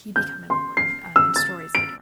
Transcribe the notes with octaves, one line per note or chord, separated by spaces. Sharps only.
G6
C6
C7
E6
A6
D7